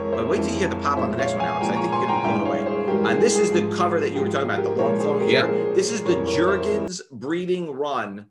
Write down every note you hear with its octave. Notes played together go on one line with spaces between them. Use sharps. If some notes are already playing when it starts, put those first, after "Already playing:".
Already playing: F2 E3 G#3 A#4 C#5
C5 E5
F2 E3 G#3
A#2 F3 G#3 C5 E5
C#5 F5
F5 G#5
A#2 F3 G#3 G5 A#5
A#5 C#6
G#5 C6
G5 A#5
G2 E3 G#3 E5 G5
C#5 F5
C#5
G#4 C5
G2 E3 G#3 G4 A#4
G#4
G#4
G#4
G#2 F3 G#3
G#2 F3 G#3 G4
G#4
G4 A#4
A#2 F3 G#3 A#4 C#5
G#4 C5
G#4
G4 A#4
A#2 F3 G#3 G#4 C5
F2 E3 G3 A#4 C#5
A#4 C#5
C5 E5
E3 G3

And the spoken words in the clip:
But wait till you hear the pop on the next one, Alex. I think you're going to be blown away. And this is the cover that you were talking about, the long flowing hair. This is the Jurgens Breeding run.